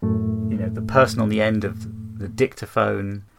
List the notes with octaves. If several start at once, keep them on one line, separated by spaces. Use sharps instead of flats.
F#2 A2 A3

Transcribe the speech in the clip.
you know, the person on the end of the dictaphone